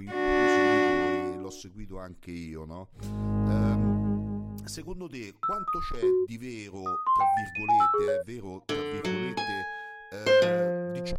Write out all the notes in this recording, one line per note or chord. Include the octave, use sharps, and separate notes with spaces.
D4 F#4
G#1 G#3
E6
D#6
F#4
D#6
C6
G5
A6
D#7
G#5
E6
G#4
C#5
D3
F#3
G#5
C5
F3